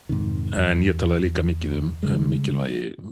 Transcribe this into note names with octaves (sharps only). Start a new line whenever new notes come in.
F2 G#2 C3 D#3
E2
C#3 G3 G#3